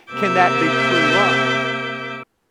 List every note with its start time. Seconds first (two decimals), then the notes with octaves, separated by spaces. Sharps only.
0.12 C3 A#3 E5 D6 G6